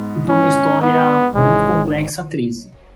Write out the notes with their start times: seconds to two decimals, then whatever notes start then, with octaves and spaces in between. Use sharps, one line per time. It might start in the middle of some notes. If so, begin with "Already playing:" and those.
Already playing: G#2 B3
0.29 C#4
0.81 B3
1.34 G#1 G#2 E3 G#3 C#4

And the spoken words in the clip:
e para uma história muito complexa 13.